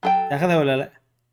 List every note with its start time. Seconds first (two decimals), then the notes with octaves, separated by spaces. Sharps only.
0.03 F#3 A4 G5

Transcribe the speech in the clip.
تاخذها ولا لا؟